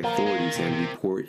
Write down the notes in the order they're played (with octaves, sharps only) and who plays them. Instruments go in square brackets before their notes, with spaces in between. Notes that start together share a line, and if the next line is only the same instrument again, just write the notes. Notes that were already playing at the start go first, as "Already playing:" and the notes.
[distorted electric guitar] F3 [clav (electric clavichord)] A#3
[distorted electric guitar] G#3
G#3
D#3
C3
C3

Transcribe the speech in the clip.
authorities and report